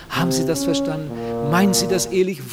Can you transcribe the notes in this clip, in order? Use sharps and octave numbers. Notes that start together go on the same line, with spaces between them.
C3
C#4
A#2